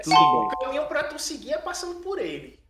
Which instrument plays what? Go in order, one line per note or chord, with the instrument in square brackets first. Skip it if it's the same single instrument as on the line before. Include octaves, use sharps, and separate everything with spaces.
[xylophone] F#5 A5 C6